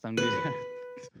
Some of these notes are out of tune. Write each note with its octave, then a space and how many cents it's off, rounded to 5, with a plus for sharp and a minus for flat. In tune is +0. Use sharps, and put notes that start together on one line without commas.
B4 +5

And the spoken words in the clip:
dann wieder,